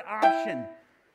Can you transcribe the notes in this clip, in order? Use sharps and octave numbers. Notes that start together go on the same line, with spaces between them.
E4 E5 G5